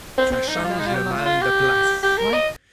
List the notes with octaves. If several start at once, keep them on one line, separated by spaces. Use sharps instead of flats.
C4
C4
D#4
F4
D#4
F4
G4
F4
F4
G4
G4
A#4
D#5